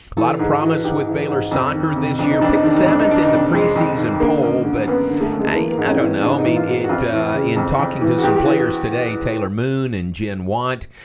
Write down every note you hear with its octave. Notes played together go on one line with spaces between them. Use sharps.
E3 A4
G#2 G#4
E3 F#4
G#2 G4
E3
G#2
F2
D#3
C3
F2 D4
D#4
F2 D4
D#4
D#3 D4
D#4
F2 D4
D#4
D#3 D4
D#4
C3 D4
F2 G#3
F2
D#3
D3 A#3
F#2
D3
F#2 B3
D3
A3
F#2
G#3
A3
E3 A#3
A#3
G#2
C#4
C4
E3
C#4
G#2 D4
D#4
E3
F4
G#2
F#4
F2 F4
E3
C#3
F2
F2
E3
F#4
E2 G4
G4
F#4
E3
F#4